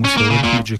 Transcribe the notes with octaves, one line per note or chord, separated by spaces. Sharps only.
C#4
A#3
C#3
A#2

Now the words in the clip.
musia uvedomiť, že